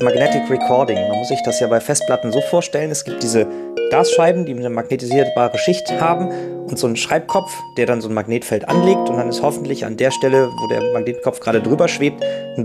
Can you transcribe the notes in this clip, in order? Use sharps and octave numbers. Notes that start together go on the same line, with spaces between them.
B4
C#5
D#5
A#3 D#4 A#4 F5
F#5
C#5
D#5
F#5
F5
D#5
D#5
D#5
C#5
G#3 C#4 F4
A#4
A#4
B4
F5
D#5
D#5
C#3 F3 B3 F#4 F#5
A#5
F3 A#3 D#4 B5
A#5
A#5
A#5
B4
C#3 F#3 A#3 C#4
C#5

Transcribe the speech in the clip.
Magnetic Recording. Man muss sich das ja bei Festplatten so vorstellen. Es gibt diese Glasscheiben, die eine magnetisierbare Schicht haben und so einen Schreibkopf, der dann so ein Magnetfeld anlegt und dann ist hoffentlich an der Stelle, wo der Magnetkopf gerade drüber schwebt, ein